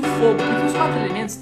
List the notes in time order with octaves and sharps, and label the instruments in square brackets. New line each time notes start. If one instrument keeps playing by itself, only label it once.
[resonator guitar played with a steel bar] D3 G3 B3 D4 F#4
D3 G3 B3 D4 F#4
D3 G3 B3 D4 F#4
F#4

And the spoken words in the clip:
o fogo? Porque os quatro elementos